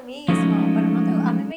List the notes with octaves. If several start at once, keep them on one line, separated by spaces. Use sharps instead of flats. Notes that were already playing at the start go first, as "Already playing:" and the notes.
F3 F#3 G#3 A3 C#4 D#4